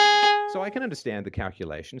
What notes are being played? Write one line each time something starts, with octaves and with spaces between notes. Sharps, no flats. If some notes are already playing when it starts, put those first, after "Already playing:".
Already playing: G#4